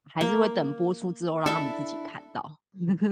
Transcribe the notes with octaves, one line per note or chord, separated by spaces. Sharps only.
A#3
D4 E4 A4 E5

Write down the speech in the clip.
还是会等播出之后让他们自己看到？